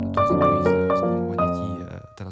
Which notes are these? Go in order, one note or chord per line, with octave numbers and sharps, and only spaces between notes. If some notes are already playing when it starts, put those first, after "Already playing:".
Already playing: F#1
D5 D6
F2 D3 F#3
D5 D6
F#2 A#4 A#5
D5 D6
F3 A#3
F2 D#5 D#6